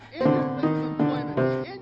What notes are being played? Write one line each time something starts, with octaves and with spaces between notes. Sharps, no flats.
C4
D3 D4
D#3 D#4
D3 D4
C3 C4